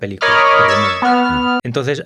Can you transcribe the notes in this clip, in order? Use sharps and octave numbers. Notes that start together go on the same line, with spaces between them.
A#4 C#5 D#5 B5 D6 F6
C#6 E6 G#6 A6 B6
B3 F6